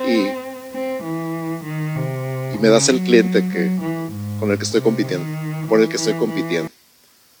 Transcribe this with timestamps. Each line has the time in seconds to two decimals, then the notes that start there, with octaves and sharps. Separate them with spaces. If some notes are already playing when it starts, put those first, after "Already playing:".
Already playing: C4
0.72 C4
1.03 E3
1.64 D#3
1.96 C3
2.58 C#3
2.89 F#3
3.51 F#3
3.81 E3
4.12 G#2
4.74 C3
5.04 D#3
5.66 E3
5.97 E3
6.28 E3